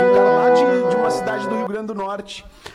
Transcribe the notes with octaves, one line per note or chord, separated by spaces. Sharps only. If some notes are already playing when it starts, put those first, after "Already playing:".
Already playing: B3 B4
G3
E3
E3
F#3
D#3
C3
C3
F#3